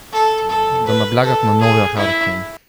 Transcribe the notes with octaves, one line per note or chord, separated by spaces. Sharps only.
A4
A4
B4
A4
G#4
E4